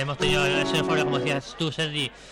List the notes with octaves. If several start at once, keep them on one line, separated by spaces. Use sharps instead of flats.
F#3 F#4 A4
F#3
C#4 E4
F#3
B3 D4 F#4
B3
C#4